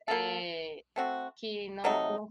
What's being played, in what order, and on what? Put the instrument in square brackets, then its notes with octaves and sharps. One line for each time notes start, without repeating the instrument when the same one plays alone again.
[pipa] A#3 F4 A4
A3 C4 F#4
C3 F#3 A3 D#4